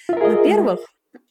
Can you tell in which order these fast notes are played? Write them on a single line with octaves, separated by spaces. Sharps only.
F4 E5 A#4 G#4 D#5